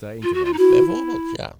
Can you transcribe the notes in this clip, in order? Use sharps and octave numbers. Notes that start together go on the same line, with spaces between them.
F4
F#4
F4
D#4
E4 F#4